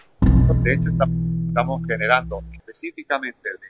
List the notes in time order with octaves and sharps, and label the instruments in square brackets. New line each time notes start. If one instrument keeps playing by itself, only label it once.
[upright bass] B1 E3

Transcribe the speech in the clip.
De hecho, estamos generando específicamente